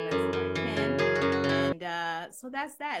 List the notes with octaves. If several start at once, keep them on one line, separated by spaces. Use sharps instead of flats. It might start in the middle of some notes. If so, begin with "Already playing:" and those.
Already playing: E3 A4
F#2
F#2
E3
C#3
F#2 G#4
F#4
F#2
F#4
C#3
E4